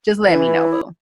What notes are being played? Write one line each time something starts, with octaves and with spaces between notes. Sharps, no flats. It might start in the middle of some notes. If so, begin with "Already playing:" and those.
E3 E4